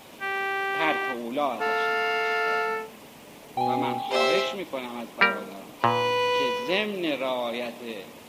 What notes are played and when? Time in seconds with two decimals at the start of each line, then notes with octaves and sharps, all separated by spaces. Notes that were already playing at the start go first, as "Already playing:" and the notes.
0.20 G4
1.61 A4 F5
3.57 B2 G5 G#5
4.10 G4 C5 E5
5.21 G3 A#4
5.84 A#2 B4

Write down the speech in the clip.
ترک اولا ازش و من خواهش می‌کنم از برادران که ضمن رعایت